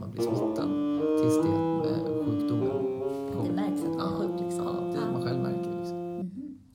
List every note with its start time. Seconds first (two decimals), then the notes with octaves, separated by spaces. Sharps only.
0.18 A#2
0.27 A2
0.35 G#2
0.42 A2
0.58 D3
0.98 D#3
1.39 E3
1.80 D#3
1.91 E3
2.04 D#3
2.20 D3
2.60 C3
2.69 C#3
2.78 C3
2.99 C#3
3.40 D3
3.81 E3
4.21 F3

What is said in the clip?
man blir smittad tills det att eh, sjukdomen Att det märks att man är ja, sjuk, liksom. Ja, det är Ja. man själv märker. Liksom.